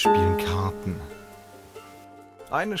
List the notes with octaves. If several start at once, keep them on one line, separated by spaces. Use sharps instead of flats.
G#3 A5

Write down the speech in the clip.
spielen Karten. Eines